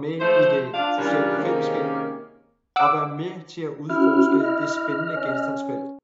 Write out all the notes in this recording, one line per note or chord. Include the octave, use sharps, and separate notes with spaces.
F3 G#3 A3 C5
D4 F4 F5
E3 G3 C#4 D4 F4 A#4
C3 D#3 G#3 A#3 C#4
F#5 D6 E6 D7
C#4 E4 F#4 F6
E4 D#5 F6
C#4